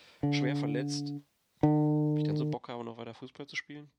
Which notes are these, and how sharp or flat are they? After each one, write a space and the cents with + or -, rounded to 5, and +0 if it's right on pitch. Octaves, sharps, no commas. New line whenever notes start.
D3 -30
D3 +45